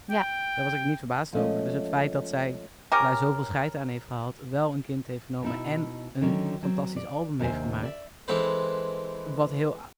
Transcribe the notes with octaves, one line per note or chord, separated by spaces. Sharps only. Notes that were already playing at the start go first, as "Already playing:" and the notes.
G5
F3 G#3 A3 C#4 D#5
C#4 G4 A#4
B2 D#4 E4
D3 D#3 F#3 C#4
F#3 C4
D5
D#2 C3 D4 C5 G#5
D5 E5
E3 G#3 C4 A4 B4 C5